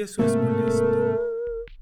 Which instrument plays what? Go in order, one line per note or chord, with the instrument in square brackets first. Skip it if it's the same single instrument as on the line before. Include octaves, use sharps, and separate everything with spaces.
[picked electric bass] G#2 C3 A#3 [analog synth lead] A3 [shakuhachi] A#4